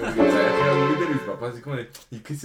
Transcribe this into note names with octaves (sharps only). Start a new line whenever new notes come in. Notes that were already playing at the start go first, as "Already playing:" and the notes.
F#3 C#4 D4 G#4 A4 C5
C6